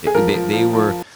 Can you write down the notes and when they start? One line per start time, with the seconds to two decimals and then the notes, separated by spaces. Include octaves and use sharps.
0.07 G#4
0.14 F3 A#4
0.34 F3
0.53 F3
0.73 F3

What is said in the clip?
It, they, they were